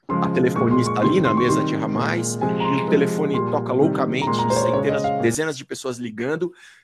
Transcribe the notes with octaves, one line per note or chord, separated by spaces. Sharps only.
C#3 F3 G#3 C6
A#2 G#3 C#6
C6
C#6
C3 D#3 G3 C6
C6
C#6
C3 D#3 G3 C6
A#2 G#3
C3 F3 G#3 G#5
A#5
C6
C3 F3 G#3
A#2 G3 C6
C3 D#3 G3
A#5
A#2 G#3 C6
A#5
C5
C#5
C5
C#3 G#3 C#5
D#5
F5
A#2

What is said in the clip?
a telefonista ali na mesa de ramais e o telefone toca loucamente, centenas, dezenas de pessoas ligando.